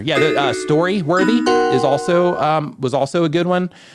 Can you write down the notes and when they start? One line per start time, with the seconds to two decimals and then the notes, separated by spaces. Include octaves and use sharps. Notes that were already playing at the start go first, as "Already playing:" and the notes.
0.15 D#4 F#4 A4 E5 D#6 C7
0.40 D4 F#4
1.17 B3 D#4 D#6
1.46 F#4 A#4 F#5 G5 C6 F#6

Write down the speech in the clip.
Yeah, the uh, Story Worthy is also um, was also a good one.